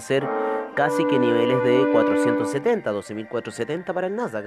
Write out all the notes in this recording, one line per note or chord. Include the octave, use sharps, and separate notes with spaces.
A3 A#3 C4 C#4 D#4 A4
D4 B4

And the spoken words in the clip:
ser casi que niveles de 470, 12.470 para el Nasdaq.